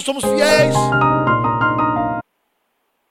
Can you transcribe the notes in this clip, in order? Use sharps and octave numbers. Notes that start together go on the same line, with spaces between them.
G#3 G#4 C5
C4
A#4 D#5
C3
C3 G#5 C6
C3 F6
A#5 D#6
D#4
A#2 C6 F6
A#3 A#5 D#6
D#4 C6 F6
D#4 A#5 D#6
A#3 F5 A#5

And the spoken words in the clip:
somos fiéis.